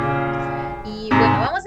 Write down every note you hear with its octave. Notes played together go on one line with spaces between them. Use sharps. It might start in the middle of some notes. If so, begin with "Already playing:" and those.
Already playing: A#2 C#3
G#2 C3